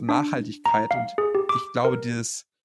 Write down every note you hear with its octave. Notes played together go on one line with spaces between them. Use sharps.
D4
A#5
F5
G#4
G4
D6
A#4